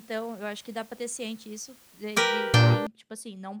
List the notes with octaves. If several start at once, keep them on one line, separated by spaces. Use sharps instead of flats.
G4 A#4 B4
A#2 D4 G5